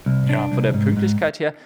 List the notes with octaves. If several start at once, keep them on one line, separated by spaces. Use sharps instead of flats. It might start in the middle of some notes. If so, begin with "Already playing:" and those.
C2
D4
C2
G#2
G#2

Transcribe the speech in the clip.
Ja. Von der Pünktlichkeit her.